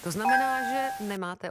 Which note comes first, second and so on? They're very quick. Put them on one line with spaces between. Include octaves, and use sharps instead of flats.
G5 G#6 G6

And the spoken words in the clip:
To znamená, že nemáte